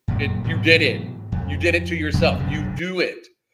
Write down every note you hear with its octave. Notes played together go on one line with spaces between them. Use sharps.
F#2 A#2
G#2 B2 E3 F#3
F2
F2 C#3 F#3 G3
F#1 B1 G#2 D3